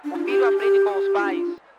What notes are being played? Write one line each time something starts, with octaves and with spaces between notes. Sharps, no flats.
D4
F4
G4
G4
G4
F4
D4
F4